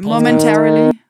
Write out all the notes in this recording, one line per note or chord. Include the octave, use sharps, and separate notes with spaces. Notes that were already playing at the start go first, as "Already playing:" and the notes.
D#3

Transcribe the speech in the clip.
momentarily,